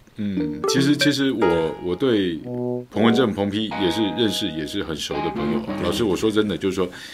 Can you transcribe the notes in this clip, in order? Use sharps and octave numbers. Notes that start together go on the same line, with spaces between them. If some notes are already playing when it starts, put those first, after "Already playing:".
D4 A#4
G4 A4
C#3 F3 E4
C#5 G6 D7
G#4 A#4
B2
G3 G#3 B3 F#4
B4 D#5 F5 G#5 A#5
G4 G#4 D#5 G#5
A3 F4 B4 F5
G2 D#4 C#5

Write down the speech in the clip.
嗯，其实其实我我对。彭文正、彭批也是认识，也是很熟的朋友啊。老师，我说真的，就是说，